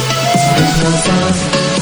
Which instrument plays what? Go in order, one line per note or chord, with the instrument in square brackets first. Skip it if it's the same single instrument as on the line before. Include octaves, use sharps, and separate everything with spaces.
[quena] F5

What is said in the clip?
عيشها صح